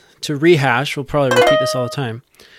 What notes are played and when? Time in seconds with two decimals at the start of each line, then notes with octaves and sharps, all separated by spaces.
1.31 C5
1.36 B4
1.41 F4
1.47 D#5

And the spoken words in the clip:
to rehash, we'll probably repeat this all the time.